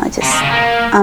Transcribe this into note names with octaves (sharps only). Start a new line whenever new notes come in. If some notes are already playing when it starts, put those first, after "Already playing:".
C3
D#3
C#3
A#3